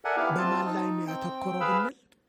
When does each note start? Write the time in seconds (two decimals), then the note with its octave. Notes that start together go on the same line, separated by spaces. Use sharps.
0.05 A4 A#4 D5 E5 F#5 G#5
0.16 B3 E4 G4 F5
0.37 C4 F4 A5
0.65 D#4
1.07 C4 G5
1.60 G#4 B4 F5 B5 E6